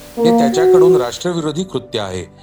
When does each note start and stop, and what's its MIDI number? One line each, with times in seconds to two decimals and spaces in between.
0.18 0.46 58
0.53 0.98 66